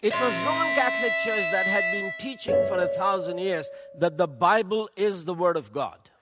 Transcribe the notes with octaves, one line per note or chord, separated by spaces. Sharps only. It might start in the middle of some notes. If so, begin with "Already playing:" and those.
E5 C6
C#5 D5 E5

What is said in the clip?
It was Roman Catholic Church that had been teaching for a thousand years that the Bible is the Word of God.